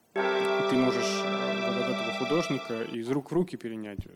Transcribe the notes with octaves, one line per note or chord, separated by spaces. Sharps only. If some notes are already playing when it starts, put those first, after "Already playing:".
G3 A3 C4 G4 A#4 E5 D6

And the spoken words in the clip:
ты можешь э, вот от этого художника из рук в руки перенять